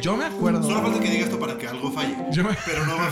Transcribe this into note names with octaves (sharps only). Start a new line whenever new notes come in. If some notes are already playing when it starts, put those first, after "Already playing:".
Already playing: G3
A3
A2 G3 C4
A#3
C4
C4
F3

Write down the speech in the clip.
yo me acuerdo. Solo falta que diga esto para que algo falle, Yo me- pero no va a